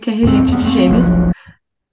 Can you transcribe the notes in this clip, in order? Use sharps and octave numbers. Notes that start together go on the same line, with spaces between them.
D2 G#2 C4
F2 B3
A3 C4
F1 B1 F3 F#3